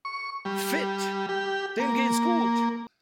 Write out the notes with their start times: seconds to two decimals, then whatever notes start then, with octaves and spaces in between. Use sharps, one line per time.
0.05 C#6
0.45 G3
1.29 G4
1.80 A#3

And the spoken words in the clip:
fit, dem geht's gut